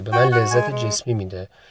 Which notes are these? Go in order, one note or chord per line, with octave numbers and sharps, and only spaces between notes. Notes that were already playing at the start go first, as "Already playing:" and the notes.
F#4 G5
F#4 F#5
G#3 G#5
G#3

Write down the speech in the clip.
به من لذت جسمی میده